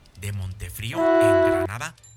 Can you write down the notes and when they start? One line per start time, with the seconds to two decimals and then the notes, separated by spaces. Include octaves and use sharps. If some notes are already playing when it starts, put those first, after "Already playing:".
0.94 E4 F#4